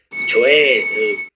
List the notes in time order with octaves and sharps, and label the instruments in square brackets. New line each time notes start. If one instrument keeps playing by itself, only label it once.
[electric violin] C#7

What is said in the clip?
cioè eh,